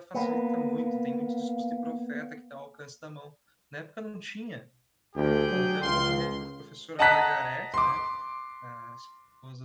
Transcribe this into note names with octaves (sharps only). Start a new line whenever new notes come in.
A#3 B3
D2 G4 G#4 G5
F#3
C#2 F5 C6
D#5 F#5 A5 A#5 F#6 B6
C6 D6